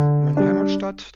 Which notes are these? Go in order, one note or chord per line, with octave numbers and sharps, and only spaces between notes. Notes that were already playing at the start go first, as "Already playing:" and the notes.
Already playing: D3
G3 D4